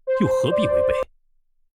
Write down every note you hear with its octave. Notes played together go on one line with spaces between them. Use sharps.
C5
D5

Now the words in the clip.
又何必违背？